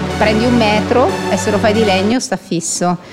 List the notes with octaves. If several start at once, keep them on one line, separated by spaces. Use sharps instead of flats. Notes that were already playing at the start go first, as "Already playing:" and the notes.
Already playing: E2 D3 F#3
F#5
F#2 D3 F#3
G2 F#3 A5
G2 F#3 F#5